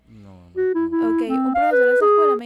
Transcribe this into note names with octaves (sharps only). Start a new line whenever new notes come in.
F#4
E4
E4
C4
F5
B4
G#4